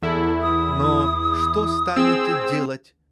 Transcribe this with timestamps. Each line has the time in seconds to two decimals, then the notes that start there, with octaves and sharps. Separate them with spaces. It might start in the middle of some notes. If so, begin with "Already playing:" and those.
0.02 E2 E4 A4
0.42 D#6
1.96 C4 G#4 E6